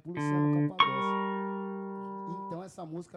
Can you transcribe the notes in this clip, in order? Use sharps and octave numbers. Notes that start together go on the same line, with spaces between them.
D3
G3 A#4 C#6